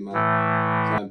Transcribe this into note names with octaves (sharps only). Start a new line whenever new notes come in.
A2 E3 A3